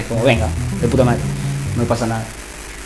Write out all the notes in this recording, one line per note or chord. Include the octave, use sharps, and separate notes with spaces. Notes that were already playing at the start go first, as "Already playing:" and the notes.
B2
E2
B2
G3
D#2 E3
C#3 G#3
C#3 G3
C#3
G2